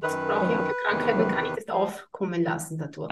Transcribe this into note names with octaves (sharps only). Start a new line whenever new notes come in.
F#2 D#3 B4
E2 C3 D#3
F3